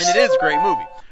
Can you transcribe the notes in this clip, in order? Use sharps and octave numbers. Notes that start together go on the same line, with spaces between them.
F5
C#5
C5
F#5
A5